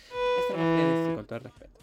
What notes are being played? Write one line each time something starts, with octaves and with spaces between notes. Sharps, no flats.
B4
E3